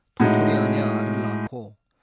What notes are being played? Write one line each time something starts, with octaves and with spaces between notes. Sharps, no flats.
A2 G#3 D#4 F#4